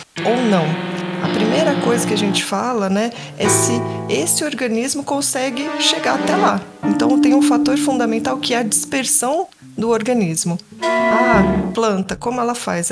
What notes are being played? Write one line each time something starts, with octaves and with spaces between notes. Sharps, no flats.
E3 F#3
F3 D4 F4
A2 E3 F#4 G4
D4 D#4
F#3 G#3 B3 D4 G4
A#3 D4 D#4
A#3 F4 F#4 E5 B5
D2 F#3 G3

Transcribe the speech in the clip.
ou não. A primeira coisa que a gente fala, né, é se esse organismo consegue chegar até lá. Então tem um fator fundamental que é a dispersão do organismo. A planta, como ela faz?